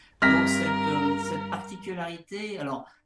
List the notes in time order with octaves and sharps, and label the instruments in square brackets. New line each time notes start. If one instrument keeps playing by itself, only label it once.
[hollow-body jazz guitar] G2 [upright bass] C4 [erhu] A#4 [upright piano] F6 A#6 B6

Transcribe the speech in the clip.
Donc cette, euh, cette particularité, alors